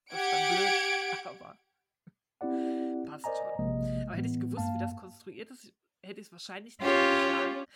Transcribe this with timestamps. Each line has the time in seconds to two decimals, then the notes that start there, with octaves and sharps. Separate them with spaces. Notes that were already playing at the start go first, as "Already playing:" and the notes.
0.12 G4 F#5 G#6 D7
2.41 C4 E4 G4 D5 F#5
3.24 A#4 C5 D5 D#5 G#5 A#5
3.59 A1 C3 F3 G#3 A#3 D#5
4.13 A2 E3 G#3 B3
4.57 G2 A#3 F5 A5
6.82 C#4 F4 G4 C#5